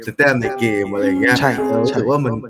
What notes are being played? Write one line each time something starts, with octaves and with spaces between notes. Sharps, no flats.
G4
C#4
C4 G#4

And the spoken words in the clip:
แต้มในเกมอะไรอย่างเงี้ยใช่เออรู้ใช่สึกว่ามัน